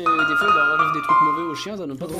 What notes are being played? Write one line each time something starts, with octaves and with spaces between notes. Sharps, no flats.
D#6
F6
F6
D#6
D6
C6